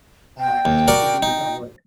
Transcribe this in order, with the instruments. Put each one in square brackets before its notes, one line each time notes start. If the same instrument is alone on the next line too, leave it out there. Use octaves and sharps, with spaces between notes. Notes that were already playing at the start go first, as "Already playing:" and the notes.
[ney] G5
[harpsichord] D#2
F#4 A#4 D5
D#4